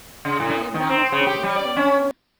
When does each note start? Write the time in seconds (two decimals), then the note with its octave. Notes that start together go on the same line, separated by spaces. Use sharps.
0.25 C#3
0.40 A2
0.74 D#3
0.89 C4
1.12 C#3
1.27 G4
1.43 G3
1.56 D5
1.76 C#4